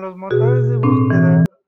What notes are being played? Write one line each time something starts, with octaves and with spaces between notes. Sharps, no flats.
B2 F#4 G#4
A2 C4 D4
E3